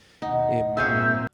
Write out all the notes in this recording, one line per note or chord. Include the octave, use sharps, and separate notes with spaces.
D#2 B2 D#4 F#5
A#2 A#3 C4 F4 G#4 C#5 E5 G6